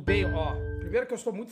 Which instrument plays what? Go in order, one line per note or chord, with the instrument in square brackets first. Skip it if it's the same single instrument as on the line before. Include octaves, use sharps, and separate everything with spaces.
[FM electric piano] A#1 E2 G#2 D4 A4 G6